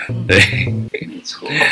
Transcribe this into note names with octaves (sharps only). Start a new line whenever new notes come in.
A#2
G2
B2
A2